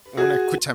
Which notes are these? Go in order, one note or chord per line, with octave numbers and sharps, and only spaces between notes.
F#4 G#4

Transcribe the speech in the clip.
Una escucha